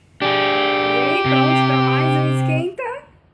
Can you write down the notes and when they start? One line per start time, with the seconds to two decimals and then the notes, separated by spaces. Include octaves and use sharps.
0.22 D4 G4 G#4
1.25 C3